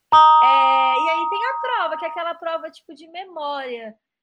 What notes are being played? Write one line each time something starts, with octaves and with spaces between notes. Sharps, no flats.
A#5 D#6